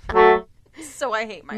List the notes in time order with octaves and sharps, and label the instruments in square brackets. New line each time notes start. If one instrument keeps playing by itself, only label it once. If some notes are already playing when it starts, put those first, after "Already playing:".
[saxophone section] F#3 A3